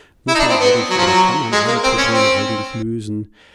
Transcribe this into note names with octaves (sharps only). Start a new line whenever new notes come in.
E4
D#4
D4
C4
B3
F#3
F3
F#3
G#3
A#3
C4
C#4
C4